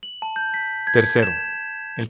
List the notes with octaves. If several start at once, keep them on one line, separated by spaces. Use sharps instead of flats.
F#7
A5
G6
B6
G#6
E7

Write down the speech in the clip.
Tercero, el